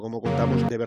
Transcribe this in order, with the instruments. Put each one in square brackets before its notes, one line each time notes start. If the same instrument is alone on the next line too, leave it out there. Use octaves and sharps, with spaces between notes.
[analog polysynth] F2 C#3 F#3 A#3